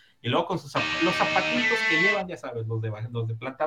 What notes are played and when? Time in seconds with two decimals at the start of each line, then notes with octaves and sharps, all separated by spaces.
0.77 D#4 G4
1.57 A3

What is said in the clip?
y luego con sus los zapatitos que llevan, ya sabes, los de, los de planta